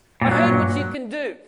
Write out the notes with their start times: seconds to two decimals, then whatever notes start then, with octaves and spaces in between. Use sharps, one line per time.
0.21 A#2
0.26 G2
0.31 F#3